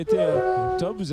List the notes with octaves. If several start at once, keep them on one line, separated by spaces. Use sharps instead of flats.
A4
D#5
C5
F#4